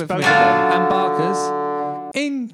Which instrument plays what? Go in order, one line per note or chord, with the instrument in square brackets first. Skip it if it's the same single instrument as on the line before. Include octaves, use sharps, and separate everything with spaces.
[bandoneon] D3 [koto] F#3 D4 F4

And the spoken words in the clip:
for both me. of them. And Barker's in